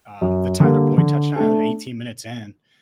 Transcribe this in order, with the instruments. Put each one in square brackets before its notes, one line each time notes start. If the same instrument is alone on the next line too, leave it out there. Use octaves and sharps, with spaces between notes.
[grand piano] F#2
D3 G3 A#3
D3
A3 D4 A4